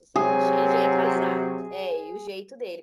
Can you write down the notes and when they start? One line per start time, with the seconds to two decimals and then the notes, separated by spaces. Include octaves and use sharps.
0.16 C3 F#3 G#4